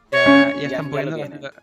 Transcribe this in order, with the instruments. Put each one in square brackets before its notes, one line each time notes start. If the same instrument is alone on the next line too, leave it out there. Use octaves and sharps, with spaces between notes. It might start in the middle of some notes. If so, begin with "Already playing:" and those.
[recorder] C#5
[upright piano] C#4